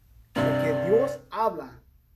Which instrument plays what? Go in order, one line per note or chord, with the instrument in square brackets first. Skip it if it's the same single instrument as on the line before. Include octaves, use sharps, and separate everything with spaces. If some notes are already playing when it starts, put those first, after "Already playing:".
[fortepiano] G2 C3 [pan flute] D5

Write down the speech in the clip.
lo que Dios habla